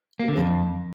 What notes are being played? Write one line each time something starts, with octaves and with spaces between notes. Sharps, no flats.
A#3
D3
F2